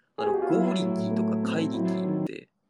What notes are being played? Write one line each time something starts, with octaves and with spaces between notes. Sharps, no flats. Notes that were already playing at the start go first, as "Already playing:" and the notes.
G#4
G4
F#4
F4
F#3 E4
A2
A3
C4
F#3 E4
D#3